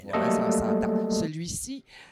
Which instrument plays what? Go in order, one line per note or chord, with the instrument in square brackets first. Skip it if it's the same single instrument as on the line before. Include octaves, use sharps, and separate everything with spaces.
[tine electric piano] F#3 G3 A3 A#3 A4 D#5